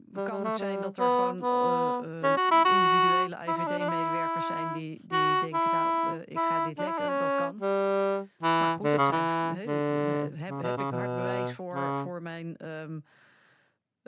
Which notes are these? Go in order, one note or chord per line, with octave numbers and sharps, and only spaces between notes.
G3
G3
A3
G3
B3
B3
C#4
F#4
E4
F#4
E4
E4
D4
D4
E4
F#4
E4
E4
D4
E4
D4
C#4
G3
E3
D3
C#3
E3
D3
C#3
B2
C#3
B2
C#3